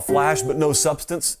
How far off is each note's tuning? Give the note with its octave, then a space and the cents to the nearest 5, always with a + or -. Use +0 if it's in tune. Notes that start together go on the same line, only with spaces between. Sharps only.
G4 -25 F5 -35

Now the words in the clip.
flash, but no substance.